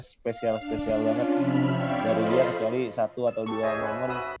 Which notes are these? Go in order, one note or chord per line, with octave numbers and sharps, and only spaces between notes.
F5
D4
C#4 D4 F4
C3 F3 E5 B5 F6
C#5 D5 E5 F5 G5 C#6
F4 A4 C5 D#5 F5 B5
E6
G4 A4 C#6
G#4 C5 C#5 D#5 E5 G#5
C#4 B4 E5
F#4 B4 E5 D#6 E6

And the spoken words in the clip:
spesial-spesial banget dari dia kecuali satu atau dua momen